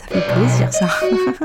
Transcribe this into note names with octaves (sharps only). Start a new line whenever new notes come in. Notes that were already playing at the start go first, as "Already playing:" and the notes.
B4 D5
B1
D#5
F#4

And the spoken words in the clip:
ça fait plaisir ça.